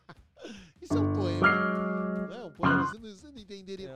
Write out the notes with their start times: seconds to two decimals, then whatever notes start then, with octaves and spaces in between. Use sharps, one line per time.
0.90 G1
1.42 F#3 G#3 D6 F6 C7
2.63 F#2 C#3 F3 C6 F#6